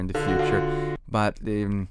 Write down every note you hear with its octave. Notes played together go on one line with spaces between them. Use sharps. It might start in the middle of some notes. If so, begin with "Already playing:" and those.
D3 F4
F#4
D3 F4